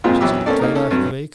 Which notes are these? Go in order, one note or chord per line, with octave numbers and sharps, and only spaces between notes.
F2 A#2 G#3 C4 F4
A#1 E2 F#3 G4 D6 E6
A3 A#3 C4 C#4 A4 D5
A#3 D#4 A#4
C#4 A4
G2 C3 F#3